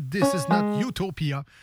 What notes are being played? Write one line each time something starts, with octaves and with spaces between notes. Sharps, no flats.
C#4
G#3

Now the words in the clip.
This Is Not Utopia.